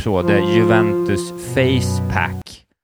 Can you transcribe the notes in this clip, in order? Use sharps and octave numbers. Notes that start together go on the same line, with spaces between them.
F3
F#2 B2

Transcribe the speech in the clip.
så det Juventus face pack